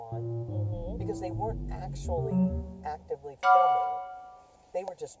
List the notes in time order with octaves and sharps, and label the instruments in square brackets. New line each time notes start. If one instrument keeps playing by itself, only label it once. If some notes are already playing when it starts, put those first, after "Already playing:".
[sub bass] A#2
G#2
D#1
A#1
A2
F1
G1
F#1
D#2
C3
F#3
D#2
[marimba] C#5 F#5 B5 D6 F6